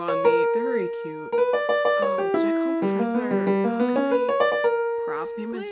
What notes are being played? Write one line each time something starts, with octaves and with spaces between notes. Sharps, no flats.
C#5
A#4
A#4
B4
D5
D5
D5
C#5
G4
E4
G3
A#3
B3
G3
G3
A#3
B3
C#4
B4
C#5
D5
D5
A#4